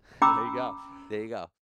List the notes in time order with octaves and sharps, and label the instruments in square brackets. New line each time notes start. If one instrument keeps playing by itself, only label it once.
[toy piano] C#4 G5 A#5 B5 D6 E6